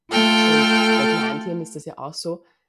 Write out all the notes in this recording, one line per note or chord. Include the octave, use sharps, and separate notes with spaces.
A3 F4 A4 G5 F6